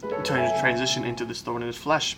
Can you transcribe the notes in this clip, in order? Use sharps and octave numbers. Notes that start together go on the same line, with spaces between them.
G#3 B4
A4 C#5
F#2 B4
A4
B3 E5 G#5
C#3
C#4
B2
A3